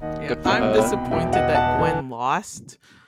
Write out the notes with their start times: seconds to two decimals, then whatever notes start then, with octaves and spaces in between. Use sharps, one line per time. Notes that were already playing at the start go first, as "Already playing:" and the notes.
Already playing: D#2 D#3 D#5 F#5
0.45 C2 B2 D#5 F#5
0.77 G5 B5
1.11 E1 E2 B2 E5 G5
1.33 D#5 F#5
1.55 F#5 A5
1.79 E3